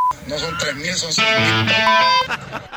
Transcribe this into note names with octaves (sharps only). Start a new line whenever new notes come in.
A3
A2
A3
C5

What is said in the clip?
No son 3000, son 6000 put.